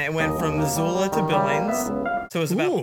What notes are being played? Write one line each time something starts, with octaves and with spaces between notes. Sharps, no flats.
D#2 D#5
D#2
A#3
G3
G3
D#3
G3
A#3
B3 E5
C#2
F5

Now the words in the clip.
It went from Missoula to Billings. So it was about Ooh.